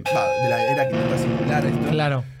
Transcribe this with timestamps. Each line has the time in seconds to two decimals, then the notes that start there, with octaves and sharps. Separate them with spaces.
0.06 C5 G#5
0.93 D2 A#2 E3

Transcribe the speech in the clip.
Va, de la era que intenta simular esto. Claro.